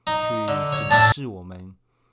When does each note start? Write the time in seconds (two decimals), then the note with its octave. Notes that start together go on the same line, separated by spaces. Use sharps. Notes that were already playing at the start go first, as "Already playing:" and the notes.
0.07 D#4
0.48 D3
0.72 C#5
0.91 A2 D4 E4 A5